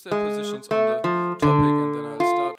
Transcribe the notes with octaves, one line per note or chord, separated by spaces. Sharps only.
G#3
A3
F3
D3
F4